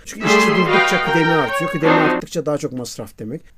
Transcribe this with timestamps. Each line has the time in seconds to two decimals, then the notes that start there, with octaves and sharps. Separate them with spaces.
0.23 G3 A3 G#4 E5 C6
0.67 F#4 B4 D#5 F5 G5
1.05 A#4 G5
1.49 C#5
1.81 F3 F#3 C4 D4 D#4